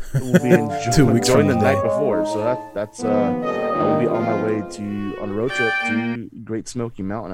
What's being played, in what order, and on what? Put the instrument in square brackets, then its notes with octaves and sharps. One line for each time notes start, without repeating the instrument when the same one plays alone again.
[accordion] D3
F5
G2
B3
D#5
C4
C#5
G#3
D#4
A2
A5
[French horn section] D#2 F3 B3
A#2 G3 C#4 A4 D#5
G2 A#2 D#3
F3 G#3 A3 B3 C4 F4
[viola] F#4
D5 G5
A#3